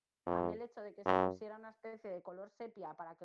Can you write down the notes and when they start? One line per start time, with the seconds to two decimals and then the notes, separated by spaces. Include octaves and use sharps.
0.26 F2
1.05 F#2